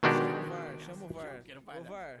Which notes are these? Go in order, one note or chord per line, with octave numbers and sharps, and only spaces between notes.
B2 D#3 G#3 D4 F#4 G4